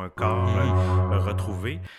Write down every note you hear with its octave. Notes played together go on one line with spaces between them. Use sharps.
F#2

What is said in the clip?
un corps mhm. retrouvé